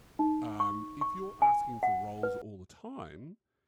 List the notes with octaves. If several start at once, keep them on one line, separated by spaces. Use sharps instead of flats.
D#4
C#6
C#6
G#5
F#5
B4